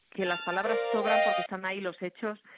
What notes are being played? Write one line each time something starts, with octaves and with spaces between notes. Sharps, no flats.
A5 F6 A6
A#4 C5 D5 F5
D#5 F5 G5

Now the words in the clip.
las palabras sobran porque están ahí los hechos